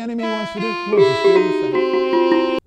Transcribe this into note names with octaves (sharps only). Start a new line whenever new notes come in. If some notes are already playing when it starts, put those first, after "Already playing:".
E4
F4
G#4
E4 G4
G4
D#4 F#4
C4 F#4
F#4
F4
E4